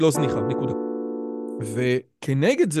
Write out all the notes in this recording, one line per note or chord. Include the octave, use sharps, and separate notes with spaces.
A#3 D4 F4 F#4 A4 B4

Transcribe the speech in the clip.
לא זניחה, נקודה. וכנגד זה